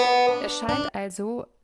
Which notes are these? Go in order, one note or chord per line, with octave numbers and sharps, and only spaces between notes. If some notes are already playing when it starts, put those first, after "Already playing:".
Already playing: B3
D4
D4